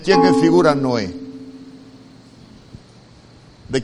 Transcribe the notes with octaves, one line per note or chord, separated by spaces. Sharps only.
C4 C#4 A4 G#5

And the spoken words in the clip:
quién es figura Noé? ¿De